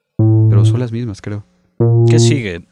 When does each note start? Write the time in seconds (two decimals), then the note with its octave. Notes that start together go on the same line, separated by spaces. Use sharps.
0.19 A2
1.80 A#2